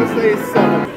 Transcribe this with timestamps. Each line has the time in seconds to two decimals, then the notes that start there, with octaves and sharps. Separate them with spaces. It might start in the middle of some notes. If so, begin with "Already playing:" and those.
Already playing: E3 A3 C4 F4 A4
0.55 D3 G#3 B3 F4 G#4